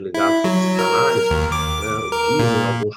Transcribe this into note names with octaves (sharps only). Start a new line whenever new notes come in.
E4
F#3
A#4
D#2
D6
A#4
A#2